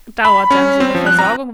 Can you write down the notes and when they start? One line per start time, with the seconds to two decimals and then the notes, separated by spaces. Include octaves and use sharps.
0.25 B5
0.51 C#4
0.80 C4
0.95 F3
1.06 F#6
1.19 A#5